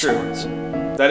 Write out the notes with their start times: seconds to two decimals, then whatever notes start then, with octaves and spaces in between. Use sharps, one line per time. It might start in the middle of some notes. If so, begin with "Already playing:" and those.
0.08 E3 A#3 C#4 F#5
0.41 E3 A#3 C#4
0.73 E3 A#3 C#4 E5